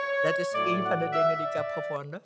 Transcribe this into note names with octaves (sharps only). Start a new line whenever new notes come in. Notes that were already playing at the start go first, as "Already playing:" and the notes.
Already playing: C#5
A2 F#3 A3 D5
F#5
E5
D5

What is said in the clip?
dat is een van de dingen die ik heb gevonden.